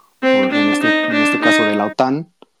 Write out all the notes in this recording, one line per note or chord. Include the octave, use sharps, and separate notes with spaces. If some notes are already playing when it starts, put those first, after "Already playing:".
C4
D4
D#4
D4
D#4